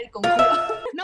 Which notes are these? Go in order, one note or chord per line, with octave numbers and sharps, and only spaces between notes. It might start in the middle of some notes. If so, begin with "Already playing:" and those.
F4
E5